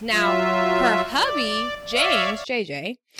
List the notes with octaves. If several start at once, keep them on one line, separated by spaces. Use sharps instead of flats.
F#3 F4 E5
D5
C#5 D5 E5 F5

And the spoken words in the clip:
Now, her hubby, James JJ,